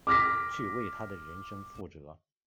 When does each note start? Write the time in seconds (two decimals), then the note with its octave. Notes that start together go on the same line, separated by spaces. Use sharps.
0.07 D6 F6 A#6 B6